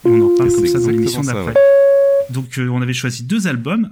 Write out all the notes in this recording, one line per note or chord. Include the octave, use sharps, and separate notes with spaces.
F4
C#5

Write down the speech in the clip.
et on en parle Et comme ça dans l'émission ça, d'après. ouais. Donc euh, on avait choisi deux albums.